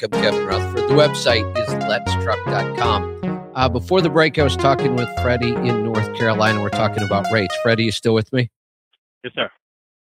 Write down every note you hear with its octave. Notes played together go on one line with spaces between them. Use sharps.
C#3 F3 G#3 A#4
G#4
F#2 F#4
G#4
C#3 F3 G#3
B4
F#2 C#5
D#5
C#3 F3 G#3
F5
F#2 A#4
B4
C#3 F3 G#3
A#4
F#4
F2 G#4
D#3 F#3
F2
D#3 F#3
F2 F#4
F4
D#3 F#3 G#4
F5
F2 F5
G#4
D#3 F#3
G#4
G#2 A#4
B4
F#3
C#5
G#2 F5
F#5
F#3
F5
D#5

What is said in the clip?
I'm Kevin Rutherford. The website is letstruck.com. Uh, before the break, I was talking with Freddie in North Carolina. We're talking about rates. Freddie, you still with me? Yes, sir.